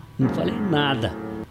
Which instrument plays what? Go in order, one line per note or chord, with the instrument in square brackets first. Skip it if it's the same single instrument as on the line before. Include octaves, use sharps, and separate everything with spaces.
[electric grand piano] F2 C#3 F#3 A#3 [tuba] G#2
[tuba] A2
A2